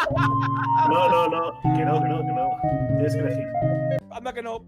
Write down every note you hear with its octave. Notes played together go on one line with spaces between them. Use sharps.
C3
A#2 C#3 C6
C6
C6
A#5
A5
C3 D#3 F#5
D#3 D#5
C#3
C3
A#2 C#3
F5
C3 D#3 D#5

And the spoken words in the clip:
no, no, no, que no, que no, que no. Tienes que elegir. Anda que no.